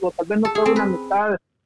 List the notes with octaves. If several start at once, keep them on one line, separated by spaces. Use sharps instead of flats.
A4
G#4
C4
B4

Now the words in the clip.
O tal vez no fue una amistad,